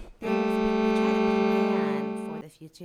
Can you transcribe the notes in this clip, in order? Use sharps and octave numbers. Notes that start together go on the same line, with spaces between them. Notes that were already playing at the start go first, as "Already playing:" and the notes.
G3 A3